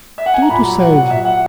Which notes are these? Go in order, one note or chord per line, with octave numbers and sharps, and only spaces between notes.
E5
F#5
G#5
A#5
A#2 B5
F#3 A#5
A#2 F#5
F#3 F#5
A#2 E5
F#3 F#5